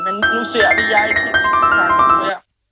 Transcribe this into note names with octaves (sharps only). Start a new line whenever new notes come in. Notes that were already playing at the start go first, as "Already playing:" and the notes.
Already playing: E6
G6
A6
C7
A#6
C7
C7
A#6
G6
C6
D6
E6
F6
C6
D6
E6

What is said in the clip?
Men nu ser vi, jeg er ikke helt vild med tanken, for jeg